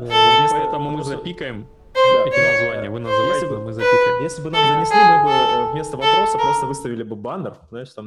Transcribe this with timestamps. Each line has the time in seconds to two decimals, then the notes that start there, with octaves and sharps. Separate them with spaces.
0.11 A4
1.96 C5
2.32 C#5
3.07 C5
3.81 B4
4.53 A4
4.91 G#4
5.28 A4
6.02 A4
6.39 A#4